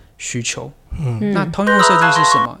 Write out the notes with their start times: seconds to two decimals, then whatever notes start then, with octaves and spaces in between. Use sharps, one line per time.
1.67 G#4 B4 C6 G6 A#6 G7
1.79 B4 E5 A#5 B5 D#6 E6
2.01 F5 A5 C#6 F#6 G#6 D#7
2.15 C6 A#6
2.32 C#6